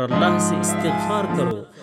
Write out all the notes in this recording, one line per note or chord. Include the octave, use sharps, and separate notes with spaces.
G#2 F3 D#5
E5
F5
G#5
A5
D3 F3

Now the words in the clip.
اللہ سے استغفار کرو۔